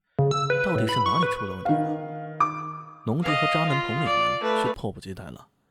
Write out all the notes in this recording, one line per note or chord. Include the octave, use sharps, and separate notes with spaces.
C#3
E6
B4
A2
B5
C#6
B4
D#3 F5
D6
D#5 F5
F4
D5
A3 B4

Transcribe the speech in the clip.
到底是哪里出了问题呢？龙迪和扎兰鹏两人却迫不及待了，